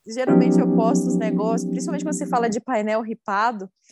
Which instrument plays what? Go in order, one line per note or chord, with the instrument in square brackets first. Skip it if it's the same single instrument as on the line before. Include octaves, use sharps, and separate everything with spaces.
[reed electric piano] F3 F#3 B3 C#4 D#4 G4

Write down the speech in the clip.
Geralmente eu posto os negócios, principalmente quando se fala de painel ripado,